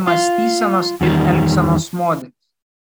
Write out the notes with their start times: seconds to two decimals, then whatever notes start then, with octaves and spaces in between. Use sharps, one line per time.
0.08 F4
1.01 E2 D#3 G3